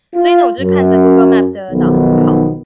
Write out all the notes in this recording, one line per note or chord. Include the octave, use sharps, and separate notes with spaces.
F4
F#2
B1 D#3 F3 B3